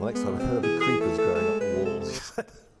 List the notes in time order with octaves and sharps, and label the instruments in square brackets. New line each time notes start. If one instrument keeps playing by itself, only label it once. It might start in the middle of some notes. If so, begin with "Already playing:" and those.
Already playing: [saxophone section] G#3
B3
B2
C4
E3 G#4
G#4
A3 A4
A4
G#3 A4
B4
C3
A4
A4